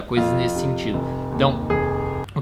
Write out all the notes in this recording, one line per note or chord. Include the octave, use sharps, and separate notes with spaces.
F2 F4
C3
F1
D#2
F1 G#4